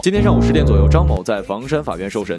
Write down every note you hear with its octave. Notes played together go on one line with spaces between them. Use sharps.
A#1 A#2
D2 D3